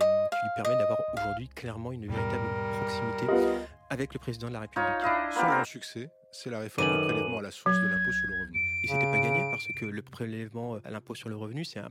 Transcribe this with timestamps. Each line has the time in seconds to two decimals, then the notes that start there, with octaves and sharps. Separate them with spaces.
0.01 D#5
0.32 F5
0.65 D#5
1.17 F5
2.09 E2 G#2 B2 G3 A#4
3.28 B3 F4 G4 D#5
4.76 D#4 F4 C#5
5.02 D4 E4 D#5 F5
5.35 A#3 B3 F4 G4
5.48 A4 A#4 C5
6.78 F#2 D#3 A4 B4 D6 D#7 F#7
7.66 F#3 G#6
8.54 D7
8.89 C#3